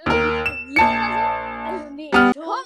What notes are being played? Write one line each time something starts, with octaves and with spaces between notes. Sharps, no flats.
D#2 A#4
E7
A#1 A5 C#7
G3 B3 F6